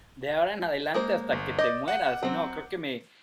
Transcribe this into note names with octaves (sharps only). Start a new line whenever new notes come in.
G#3 A#3 C5
G1
D5 D#5 D6 G6
F#5
F#3 C4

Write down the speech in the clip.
de ahora en adelante hasta que te mueras. Y no, creo que me,